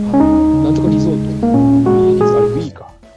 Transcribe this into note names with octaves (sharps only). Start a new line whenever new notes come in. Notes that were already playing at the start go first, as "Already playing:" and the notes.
Already playing: G#3
C#4
D#2 D#4
C#3
G#3
D#2
A#3
A#2 C#4
G#3 F#4
A#2 G#4